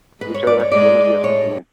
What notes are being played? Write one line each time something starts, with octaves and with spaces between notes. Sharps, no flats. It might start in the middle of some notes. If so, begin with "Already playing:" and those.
G#2 G#3 B4
C#5
D5
C#5
G#2 G#3 D5
A2 C#5